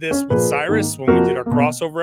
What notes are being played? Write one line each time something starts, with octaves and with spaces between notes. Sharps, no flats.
C#4
A#2 F3 A#3 G#4 B4
G#2 D#3 A#3
F2 F3 A#3 F#4 A#4
A#3
B2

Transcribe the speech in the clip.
this with Cyrus when we did our crossover